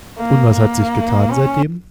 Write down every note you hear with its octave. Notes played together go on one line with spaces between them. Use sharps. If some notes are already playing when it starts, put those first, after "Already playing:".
A#3
A#3
C#4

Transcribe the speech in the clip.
Und was hat sich getan seitdem?